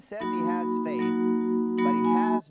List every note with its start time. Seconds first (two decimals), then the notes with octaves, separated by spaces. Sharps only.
0.20 F#3 A#3 D#4 F#4 B5
0.99 F#3 A#3 D#4 F#4
1.78 F#3 A#3 D#4 F#4 B5
2.05 G#5